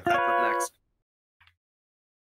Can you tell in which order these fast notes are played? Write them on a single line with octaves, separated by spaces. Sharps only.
F4 F5 C#5 B4